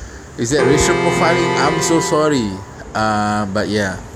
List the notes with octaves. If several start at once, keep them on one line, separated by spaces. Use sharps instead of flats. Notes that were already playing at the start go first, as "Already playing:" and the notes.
C3 F3 F#3 G4 G#4 A#4 A5 B5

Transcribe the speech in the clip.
is that racial profiling? I'm so sorry. Uh, but yeah